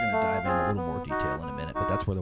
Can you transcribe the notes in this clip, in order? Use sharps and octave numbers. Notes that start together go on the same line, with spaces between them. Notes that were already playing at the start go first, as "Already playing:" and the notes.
Already playing: F5
A3
C4 F4 G#4
B3
D#4 F#4
B3
D#4 F#4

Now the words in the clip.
going to dive in a little more detail in a minute, but that's where the